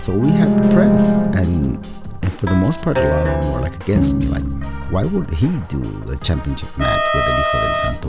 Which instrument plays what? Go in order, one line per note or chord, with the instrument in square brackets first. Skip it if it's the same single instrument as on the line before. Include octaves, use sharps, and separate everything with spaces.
[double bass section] A2 C3 F3 G3 G#3
[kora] E4
C3
E3
[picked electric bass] C#2 D#3 C#4
[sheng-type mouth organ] D#5 E5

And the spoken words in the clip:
So we had the press. And and for the most part, a lot of them were like against me. Like, why would he do the championship match with El Hijo del Santo?